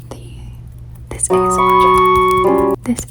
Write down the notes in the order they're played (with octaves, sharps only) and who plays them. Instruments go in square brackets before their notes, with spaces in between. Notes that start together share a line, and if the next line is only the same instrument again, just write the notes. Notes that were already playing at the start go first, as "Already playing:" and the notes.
[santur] F#3 C#6 D#6
[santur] B5 [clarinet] C#6
[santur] C#5 A5
[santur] G3 C#4 [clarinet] F4